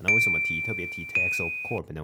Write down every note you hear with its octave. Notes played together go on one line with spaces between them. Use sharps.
D7
D#7